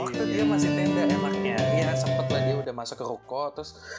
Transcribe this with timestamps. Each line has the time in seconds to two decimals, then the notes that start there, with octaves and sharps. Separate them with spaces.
0.14 D4
0.39 D3
0.62 D4
0.86 G3
1.10 G3
1.33 D2
1.58 C3
1.82 C3
2.06 C3
2.30 C3